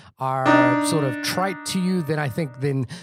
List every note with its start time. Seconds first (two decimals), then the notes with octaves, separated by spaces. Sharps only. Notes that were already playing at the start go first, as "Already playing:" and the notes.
0.46 D4 D#4